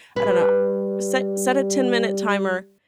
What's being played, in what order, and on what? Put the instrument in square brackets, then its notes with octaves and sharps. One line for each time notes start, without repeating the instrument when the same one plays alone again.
[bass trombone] G3 [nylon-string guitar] B4